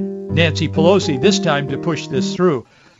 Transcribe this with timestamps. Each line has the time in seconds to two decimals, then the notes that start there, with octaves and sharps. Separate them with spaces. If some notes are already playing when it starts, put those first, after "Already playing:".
Already playing: G3 F4
0.29 G2
0.76 G3
1.02 G#4
1.13 G4
1.22 G3 F4
1.68 D#3
2.14 G3